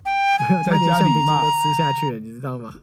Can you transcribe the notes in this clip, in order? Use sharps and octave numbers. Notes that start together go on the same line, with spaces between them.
G5
G#5
A#5